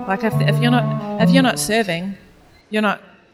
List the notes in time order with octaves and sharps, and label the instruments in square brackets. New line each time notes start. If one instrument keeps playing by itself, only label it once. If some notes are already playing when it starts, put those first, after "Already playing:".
Already playing: [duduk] B3
[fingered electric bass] D3 [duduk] A3
[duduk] A3
A3
A3
A3
G#3
[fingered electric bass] F3 [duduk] F#3
[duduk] D3
D3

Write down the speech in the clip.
Like if if you're not if you're not serving, you're not